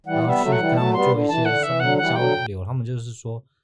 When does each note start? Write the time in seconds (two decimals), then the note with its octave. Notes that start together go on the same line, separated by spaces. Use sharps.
0.06 E3 G3 F#5
0.23 G3 B3
0.29 E5
0.41 F#3 A3
0.52 F#5
0.58 E3 G3
0.76 F#3 A3 A5
0.93 G3 B3 C6
1.11 D3
1.28 E3 A5
1.45 D3 F#5
1.63 E3 E5
1.80 D3 F#3 F#5
1.97 E3 G3 F#5
2.15 D3 F#3 G5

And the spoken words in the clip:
然后去跟他们做一些上交流，他们就是说。